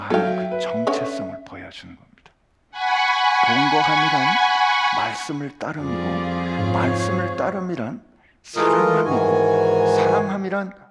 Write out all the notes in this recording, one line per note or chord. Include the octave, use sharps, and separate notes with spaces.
F#3 D#4 A4 F5 G5
E5
B4
D3 C#4 C#5
F#5 G#5 B5 C#6
F2 G3 F4 G#4 D5 F5
G#2 C5 C#5
E3 G#3 A3 F4 A#4 D#5
G#2 D#3 E3 F#4 G#5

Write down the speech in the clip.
하는 그 정체성을 보여주는 겁니다. 동거함이란 말씀을 따름이고, 말씀을 따름이란 사랑함이고, 사랑함이란